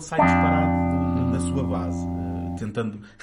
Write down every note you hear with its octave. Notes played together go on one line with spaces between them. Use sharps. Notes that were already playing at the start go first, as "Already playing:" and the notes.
F2 D4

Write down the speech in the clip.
sai disparado do, uhum. da sua base, uh, tentando